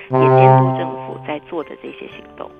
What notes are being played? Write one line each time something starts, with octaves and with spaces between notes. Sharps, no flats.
C3